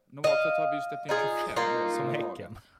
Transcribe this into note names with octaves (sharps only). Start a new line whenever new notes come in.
D#5 F5
D#4 F4 G#4
A#3 D#4 F4